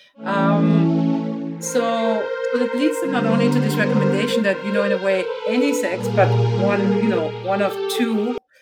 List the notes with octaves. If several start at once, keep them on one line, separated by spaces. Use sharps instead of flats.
E3 A3 C#4
A#4 C5
D3 G3 B3 A#4 C5
A#4 C5
A4 B4
A#2 G3 A#3 G#4 A#4
G4 A4
G#4 A#4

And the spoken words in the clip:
Um, so, so that leads them not only to this recommendation that you know, in a way, any sex, but one, you know, one of two